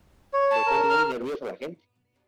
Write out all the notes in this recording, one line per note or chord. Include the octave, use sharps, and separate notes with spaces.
C#5
A5
A#4
F6